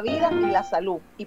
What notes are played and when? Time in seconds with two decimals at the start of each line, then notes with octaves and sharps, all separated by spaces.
0.07 D#5
0.19 D#4
0.31 F4
0.43 G5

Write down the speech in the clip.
vida y la salud. Y